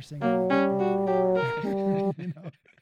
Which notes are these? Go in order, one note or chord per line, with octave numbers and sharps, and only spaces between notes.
F#3 A#3
G3 C#4
F#4
F#3 G4
A#4
G3